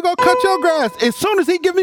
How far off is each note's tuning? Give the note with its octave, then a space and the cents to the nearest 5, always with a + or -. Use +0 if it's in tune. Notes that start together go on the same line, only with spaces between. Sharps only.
B4 +25